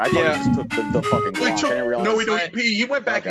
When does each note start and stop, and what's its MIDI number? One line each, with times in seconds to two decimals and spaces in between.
0.05 0.31 66
0.33 0.63 61
0.70 1.00 62
1.03 1.29 68
1.34 1.63 63
1.64 1.96 74
1.97 2.24 69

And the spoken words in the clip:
I thought Yeah. he just took the, the fucking Well, Glock. he took- I didn't realize. no, he, don't- he, he went back Okay.